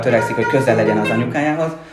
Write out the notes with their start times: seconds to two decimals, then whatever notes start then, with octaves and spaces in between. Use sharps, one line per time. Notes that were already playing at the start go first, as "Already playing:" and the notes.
Already playing: E3
0.10 G#4
0.17 A#4
0.42 A#4
0.67 E3 G#4
0.86 A#4
1.04 C5